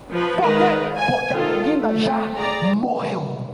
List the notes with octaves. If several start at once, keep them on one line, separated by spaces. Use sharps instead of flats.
F3 B4
D#3 G#3 A#4 B4
G#5
D#3 F4 A4
A3
G#4 D5 A#5